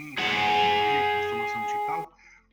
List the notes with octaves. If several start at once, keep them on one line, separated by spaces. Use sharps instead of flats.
G#4 F#5